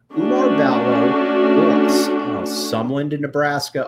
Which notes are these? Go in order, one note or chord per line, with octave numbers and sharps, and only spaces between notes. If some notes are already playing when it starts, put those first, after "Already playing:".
A3 C#4 D4 F#4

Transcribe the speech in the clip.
Oumar Ballo or oh, Sumland in Nebraska?